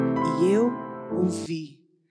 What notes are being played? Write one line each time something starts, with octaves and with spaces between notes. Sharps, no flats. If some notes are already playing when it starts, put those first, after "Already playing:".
Already playing: C3 E3 A3 C4 E4
B5
C6
G2 E3 A3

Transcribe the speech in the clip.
e eu ouvi.